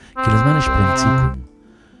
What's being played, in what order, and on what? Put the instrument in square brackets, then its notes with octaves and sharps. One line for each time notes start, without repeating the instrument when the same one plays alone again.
[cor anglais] C4
[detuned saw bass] C2
C3